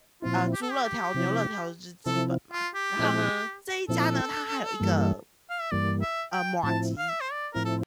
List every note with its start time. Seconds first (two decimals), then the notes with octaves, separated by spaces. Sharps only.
0.22 A#2 F3 C4 E4 F4
0.54 G4
0.62 A4
0.71 G4
0.84 G4
1.14 C3 F3 C4 E4
2.06 C3 F3 C4 E4 A4
2.52 F4
2.75 G4
2.97 A#2 F3 C4 E4
3.88 A#2 F3 C4 E4 A4
4.80 G2 E3 G3 A#3
5.50 F5
5.61 E5
5.71 G2 E3 G3 A#3 D5
6.02 E5
6.33 G5
6.63 A2 F3 C4 E4 A5
6.98 F5
7.09 E5
7.21 C5
7.32 D5
7.54 A2 F3 C4 E4 A#4
7.65 A4